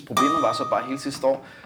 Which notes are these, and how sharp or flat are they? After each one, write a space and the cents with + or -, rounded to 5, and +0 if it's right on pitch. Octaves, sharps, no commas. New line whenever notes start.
D#5 +0 D6 +0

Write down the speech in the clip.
Problemet var så bare hele sidste år.